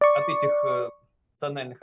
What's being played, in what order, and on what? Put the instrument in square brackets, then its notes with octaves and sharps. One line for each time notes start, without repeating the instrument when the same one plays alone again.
[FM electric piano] D5 C#6